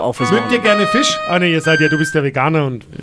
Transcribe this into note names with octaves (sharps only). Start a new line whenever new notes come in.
B3 C#6
D#5
G6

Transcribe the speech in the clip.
auch fürs mögt ihr gerne Fisch? Ah ne, ihr seid ja, du bist ja Veganer und